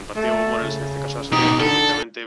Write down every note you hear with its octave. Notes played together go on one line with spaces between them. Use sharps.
A3
C#3
B2 D#4 G4
D3 A4